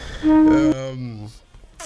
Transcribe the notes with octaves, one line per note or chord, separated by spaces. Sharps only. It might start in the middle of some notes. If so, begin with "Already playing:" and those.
D#4